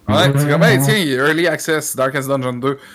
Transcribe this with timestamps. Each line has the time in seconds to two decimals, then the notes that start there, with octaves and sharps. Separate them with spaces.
0.08 G#2
0.24 C#3
0.34 C#3
0.39 D3
0.54 E3
0.69 C3
0.80 C#3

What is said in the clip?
Ouais, c'est comme, hey, tiens, Early Access, Darkest Dungeon 2.